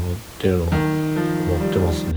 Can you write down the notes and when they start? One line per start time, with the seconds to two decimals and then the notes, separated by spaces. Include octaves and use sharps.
0.72 D#3
1.16 F3
1.60 G3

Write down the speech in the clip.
ていうのは思ってますね。